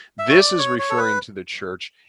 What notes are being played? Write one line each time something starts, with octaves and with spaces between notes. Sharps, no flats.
E5
C#5
D5
C#5
C#5
A4
B4